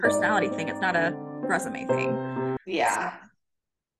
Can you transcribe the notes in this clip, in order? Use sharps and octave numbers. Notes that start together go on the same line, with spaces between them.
G#2 D5
C4
D3
C4
C3 C5
C3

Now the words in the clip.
personality thing. It's not a resume thing. Yeah.